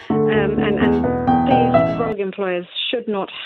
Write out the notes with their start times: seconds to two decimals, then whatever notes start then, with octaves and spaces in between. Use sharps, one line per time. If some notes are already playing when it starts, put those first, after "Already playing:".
0.10 D3 A3
0.34 D2
0.57 D3 A3
0.80 E2
1.04 B2 B3
1.27 E2 G5
1.51 B2 B3 G5
1.74 A1 E5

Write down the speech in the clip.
Um, and, and these rogue employers should not